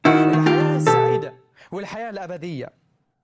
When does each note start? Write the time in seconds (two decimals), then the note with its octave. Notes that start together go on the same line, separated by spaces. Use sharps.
0.05 D#3 E4 F#4
0.33 D#3
0.46 F4 G4
0.60 D#2
0.87 B2 G4 A4